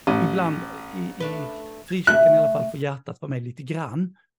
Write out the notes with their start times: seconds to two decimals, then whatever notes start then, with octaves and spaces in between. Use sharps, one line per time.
0.07 A1
1.20 A3 D4 B4
2.07 C#3 A3 E5 F#6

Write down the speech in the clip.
Ibland i, i frikyrkan i alla fall får hjärtat vara med lite grann.